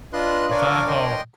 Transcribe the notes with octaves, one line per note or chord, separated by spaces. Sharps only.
D4 F4 B4 D#5 C6 F#6
D4 A#4 C#5 D5 F5 G#5
D#5 G5 C6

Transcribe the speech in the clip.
Og það þá,